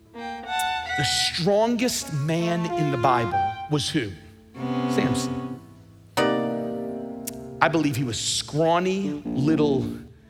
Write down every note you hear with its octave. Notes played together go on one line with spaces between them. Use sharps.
A#3 G5
F#5 A5
F#5 B6
C#4
A3
F4
G5
C3 B3 C#4
C3 A#3 B3 D#4 G4 D5
D3
A#1